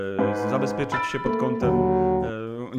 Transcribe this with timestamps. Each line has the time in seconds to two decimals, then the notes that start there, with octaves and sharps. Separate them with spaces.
0.19 G#2 B4 C5
0.92 B5 E6 F6 A6 D7
1.26 A3 A#3
1.62 D#2 D3 F#3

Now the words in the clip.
zabezpieczyć się pod kątem e,